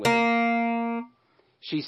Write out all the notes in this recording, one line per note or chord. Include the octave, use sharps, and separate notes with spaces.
A#3